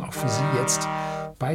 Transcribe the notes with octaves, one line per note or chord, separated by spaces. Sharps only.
D#3 G3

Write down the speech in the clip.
auch für Sie jetzt bei